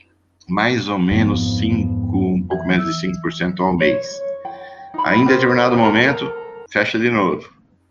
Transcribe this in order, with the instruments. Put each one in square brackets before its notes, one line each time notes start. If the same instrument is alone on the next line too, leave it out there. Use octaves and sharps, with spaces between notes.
[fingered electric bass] F2 G#2 F3 B3
[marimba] E3
E6
[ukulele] C#5
G5
D#4 B5
G4 A#4 C5
A4 A#4 A5 A#5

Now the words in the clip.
mais ou menos 5, um pouco menos de 5% ao mês. Aí, em determinado momento, fecha de novo.